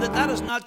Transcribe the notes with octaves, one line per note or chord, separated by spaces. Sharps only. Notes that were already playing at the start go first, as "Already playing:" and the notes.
Already playing: D2 D3 G3
D#2 D#3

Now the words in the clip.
that that is not